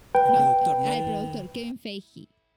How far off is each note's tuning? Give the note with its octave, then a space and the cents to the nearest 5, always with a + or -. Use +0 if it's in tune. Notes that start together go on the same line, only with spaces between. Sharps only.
B4 +0 G5 +0